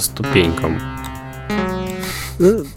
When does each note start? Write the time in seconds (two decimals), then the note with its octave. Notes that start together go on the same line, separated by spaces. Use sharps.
0.24 C#3
0.31 C3
1.50 G#3
1.58 F#3